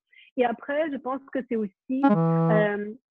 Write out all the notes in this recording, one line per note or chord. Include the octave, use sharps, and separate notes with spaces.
C#4
G#3
E3